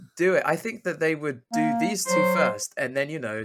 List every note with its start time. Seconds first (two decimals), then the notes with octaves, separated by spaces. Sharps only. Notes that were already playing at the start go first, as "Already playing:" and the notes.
1.52 A#3
2.07 F#3 C5